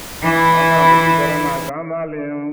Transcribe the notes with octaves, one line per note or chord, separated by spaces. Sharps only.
E3 E4